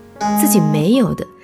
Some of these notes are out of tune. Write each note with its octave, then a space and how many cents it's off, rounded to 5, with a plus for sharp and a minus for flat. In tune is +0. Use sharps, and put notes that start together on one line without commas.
G#3 +0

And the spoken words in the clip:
自己没有的